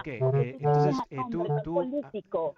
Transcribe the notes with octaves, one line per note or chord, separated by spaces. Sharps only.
C3
C#3
D3
D3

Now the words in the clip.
Okay, eh, entonces eh, tú, tú político.